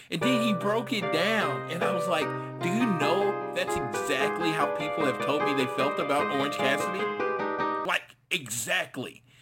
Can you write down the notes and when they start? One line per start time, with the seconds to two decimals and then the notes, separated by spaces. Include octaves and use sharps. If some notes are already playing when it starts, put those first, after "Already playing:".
0.21 C3 B4 D5
0.61 C3
1.01 C3 D5 F5
1.41 C3 C5 D#5
1.81 C3 B4 D5
2.21 C3 D#4
2.61 C3 F4
2.80 D#4 G4
3.01 G3 F4 G#4
3.21 G#4 C5
3.41 G3
3.67 F4 G#4
3.80 G#2
3.94 G4 B4
4.20 G#2 G#4 C5
4.40 G#4 C5
4.60 D4 B4 D5
4.80 D5 F5
5.00 G#2 C5 D#5
5.20 B4 D5
5.39 G3 G#4 C5
5.60 B4 D5
5.79 G3 C5 D#5
6.00 D5 F5
6.19 G#2 C5 D#5
6.34 D#5
6.40 D5 F5
6.59 G#3 D5 F5
6.79 C5 D#5
6.99 G#3 G#4 C5
7.20 G4 B4
7.39 D4 D#4 G4
7.59 D#4 G4